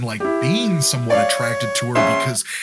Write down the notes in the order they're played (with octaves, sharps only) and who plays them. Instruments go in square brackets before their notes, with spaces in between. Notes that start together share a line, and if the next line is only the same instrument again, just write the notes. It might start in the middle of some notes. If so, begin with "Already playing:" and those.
[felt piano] E4 G4
[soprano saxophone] C#5 [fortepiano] D5 F5
[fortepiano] A#1 C#4 [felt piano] E5 [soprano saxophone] C6